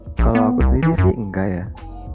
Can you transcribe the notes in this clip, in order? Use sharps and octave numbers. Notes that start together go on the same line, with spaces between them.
A#1
B3
C2
E3
F#2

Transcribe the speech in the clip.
kalau aku sendiri sih enggak ya